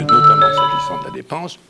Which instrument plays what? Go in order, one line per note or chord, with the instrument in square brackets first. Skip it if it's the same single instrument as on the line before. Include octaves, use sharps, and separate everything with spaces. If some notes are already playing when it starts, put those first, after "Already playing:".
Already playing: [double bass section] D3
[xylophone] E6
E6
C#5
B5